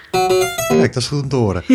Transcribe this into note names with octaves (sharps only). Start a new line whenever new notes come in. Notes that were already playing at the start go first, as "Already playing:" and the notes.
F#3
F#3
F5
E5
D#2